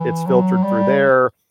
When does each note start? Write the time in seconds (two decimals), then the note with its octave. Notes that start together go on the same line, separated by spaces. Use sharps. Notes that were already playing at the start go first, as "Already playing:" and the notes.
Already playing: E3
0.27 F#3
0.63 G3